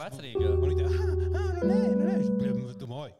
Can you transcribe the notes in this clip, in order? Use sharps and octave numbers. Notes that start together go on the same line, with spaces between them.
E2 F#4 G4
G3 A3 B4